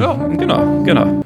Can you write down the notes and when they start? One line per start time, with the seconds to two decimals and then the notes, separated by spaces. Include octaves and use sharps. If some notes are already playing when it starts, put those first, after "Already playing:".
0.11 C#4
0.20 E2 D4
0.39 C#3 G3 F4
0.58 E2 D4
0.77 C#3 G3 C#4
0.96 E2 D4